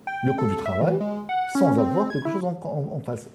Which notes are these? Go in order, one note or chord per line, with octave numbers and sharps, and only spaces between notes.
G5
A4
E5
E3
G#3
F#5
C#4
C4
G#6
E4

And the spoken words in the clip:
le coût du travail, sans avoir quelque chose en, face.